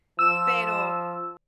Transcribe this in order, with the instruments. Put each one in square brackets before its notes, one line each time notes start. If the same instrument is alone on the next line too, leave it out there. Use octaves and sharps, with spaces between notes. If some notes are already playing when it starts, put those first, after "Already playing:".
[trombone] F3 [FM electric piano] E6 [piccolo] E7